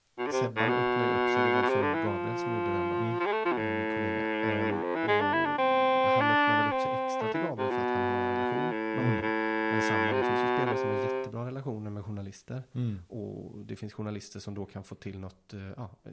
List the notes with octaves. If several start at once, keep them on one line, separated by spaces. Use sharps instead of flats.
B2
D3
C3
A2
B2
B2
C3
D3
E3
F3
F3
G#3
A3
F3
B2
A2
E2
F2
E3
G#3
D4
E4
D4
C4
D4
C4
A3
E3
C3
B2
A2
A2
C3
B2
B2
C3